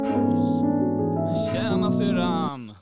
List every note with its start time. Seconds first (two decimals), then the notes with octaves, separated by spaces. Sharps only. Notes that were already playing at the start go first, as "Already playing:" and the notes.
Already playing: A3 C#4
0.09 G#2
0.15 B3
0.27 E3
0.38 C#4
0.46 G#2
0.62 A3 D4
0.80 G#2 F#4
0.99 E3 G#4
1.15 G#2 E5
1.34 A3 E5
1.51 B2
1.70 F#3
1.87 B2
2.05 A3
2.22 B2